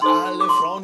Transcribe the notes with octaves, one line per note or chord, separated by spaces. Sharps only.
D#4 A4 C5 C6
D6
C6